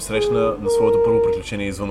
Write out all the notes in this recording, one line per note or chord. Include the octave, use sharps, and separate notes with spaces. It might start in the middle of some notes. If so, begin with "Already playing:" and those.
G#4
A#4